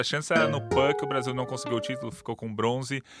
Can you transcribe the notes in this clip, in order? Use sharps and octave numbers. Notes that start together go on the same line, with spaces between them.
A2 A#3 F4 C#5 D#5 G6
G#4 A#4 F#5
D5
D4